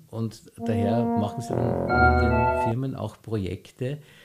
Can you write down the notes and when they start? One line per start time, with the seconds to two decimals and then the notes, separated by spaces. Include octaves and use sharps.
0.61 A#3
1.48 F1
1.89 D#2 B2 F#5 F6
2.31 E5 A5